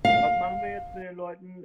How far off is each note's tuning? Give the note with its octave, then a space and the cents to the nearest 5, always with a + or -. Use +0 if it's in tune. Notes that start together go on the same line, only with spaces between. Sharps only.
F5 +20